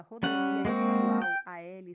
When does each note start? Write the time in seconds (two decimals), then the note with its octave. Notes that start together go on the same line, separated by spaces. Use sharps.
0.23 G3 C#4 F#5
0.65 G#3 A#3 C4 F#4
1.22 G5